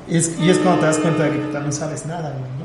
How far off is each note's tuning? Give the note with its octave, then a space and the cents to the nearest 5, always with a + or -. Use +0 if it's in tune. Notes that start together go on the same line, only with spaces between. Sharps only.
D#4 -35 A4 -35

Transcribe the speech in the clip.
Y es, y es cuando te das cuenta de que puta, no sabes nada, güey,